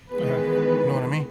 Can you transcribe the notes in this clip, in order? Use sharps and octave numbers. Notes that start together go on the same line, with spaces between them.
D#3 E3 G#3 B3 B4